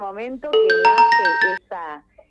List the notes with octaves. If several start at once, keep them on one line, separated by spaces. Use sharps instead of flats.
A4
G6
A#5
A#5
A#6
G6
A6